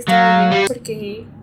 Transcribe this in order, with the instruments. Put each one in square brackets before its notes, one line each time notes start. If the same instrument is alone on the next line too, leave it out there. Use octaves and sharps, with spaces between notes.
[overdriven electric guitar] F#3 [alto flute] F5
[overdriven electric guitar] G3